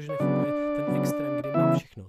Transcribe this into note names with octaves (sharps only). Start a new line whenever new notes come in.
C#5
C#3 F#3 B3 D4 D5
C#3 F#3 B3
D5
C#3 E3 B3 E4 E5